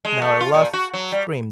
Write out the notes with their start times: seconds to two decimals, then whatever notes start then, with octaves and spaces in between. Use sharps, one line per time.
0.05 G#3
0.22 A3
0.40 F4
0.54 A#2
0.73 F#4
0.94 F#3
1.12 G3